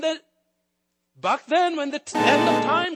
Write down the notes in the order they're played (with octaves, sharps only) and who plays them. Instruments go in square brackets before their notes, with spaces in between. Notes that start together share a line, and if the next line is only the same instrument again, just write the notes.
[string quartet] A#2 D3 D4 [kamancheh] G#3 [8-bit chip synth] B3 D#4 [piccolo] A5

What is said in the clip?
the, back then when the t- end of time